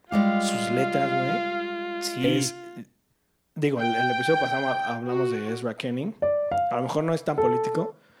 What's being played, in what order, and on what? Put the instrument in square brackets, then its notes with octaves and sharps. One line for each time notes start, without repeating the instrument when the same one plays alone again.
[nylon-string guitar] G3 G#3 G4 [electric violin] F4 [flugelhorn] F5
[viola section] G5
F#4
[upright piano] D5
F5
A4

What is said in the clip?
sus letras, güey. Sí. Es, digo, el, el episodio pasado hablamos de Ezra Kenning. A lo mejor no es tan político,